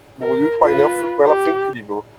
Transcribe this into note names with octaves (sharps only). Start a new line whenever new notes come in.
A#4
F4 B4
G4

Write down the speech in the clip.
o, o painel foi- com ela foi incrível.